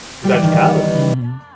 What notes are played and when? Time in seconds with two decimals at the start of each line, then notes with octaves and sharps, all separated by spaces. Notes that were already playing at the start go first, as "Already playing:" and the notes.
0.24 G3
0.34 E3
0.43 D#3
0.53 E3
0.63 B3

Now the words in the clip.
já de cara. Uhum.